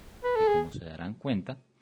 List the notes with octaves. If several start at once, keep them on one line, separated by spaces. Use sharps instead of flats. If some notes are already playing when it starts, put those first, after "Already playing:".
B4
A4
G#4